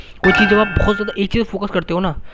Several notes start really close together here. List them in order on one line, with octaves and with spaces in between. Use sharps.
A6 C#7 F6 E7 G6